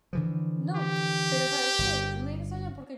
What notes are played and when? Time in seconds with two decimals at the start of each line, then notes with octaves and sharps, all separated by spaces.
0.13 D3 E3 F3
0.76 G4
1.79 G1